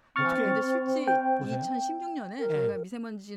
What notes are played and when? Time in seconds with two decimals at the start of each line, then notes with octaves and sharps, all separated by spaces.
0.16 C4 C#6 F6 A6
1.07 G5
2.39 A#4